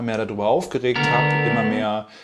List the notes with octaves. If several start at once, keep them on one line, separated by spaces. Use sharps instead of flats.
D3 A3 B3 A#4